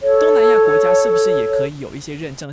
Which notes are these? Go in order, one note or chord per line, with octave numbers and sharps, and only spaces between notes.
A4 C#5